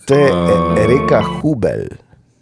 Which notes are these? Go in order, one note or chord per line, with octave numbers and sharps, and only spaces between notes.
F3 C6
F3 C#6
A3
C#6
F3
B5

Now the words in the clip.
To je uh, reka Hubel.